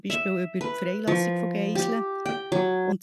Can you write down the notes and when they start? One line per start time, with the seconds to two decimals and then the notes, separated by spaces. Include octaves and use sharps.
0.10 E5
0.61 B4
1.07 F3
1.75 G4
2.26 G5
2.52 F#3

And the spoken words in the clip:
Beispiel über die Freilassung von Geiseln. Und